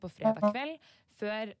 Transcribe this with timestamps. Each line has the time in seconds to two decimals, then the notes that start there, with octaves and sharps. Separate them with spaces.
0.25 A3
0.42 G#3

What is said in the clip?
på fredag kveld, før